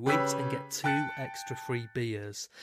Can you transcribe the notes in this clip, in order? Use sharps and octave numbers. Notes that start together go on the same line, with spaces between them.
C#3 G4 B4 C#5 E6 B6
G5 A5 F#6 A6 C#7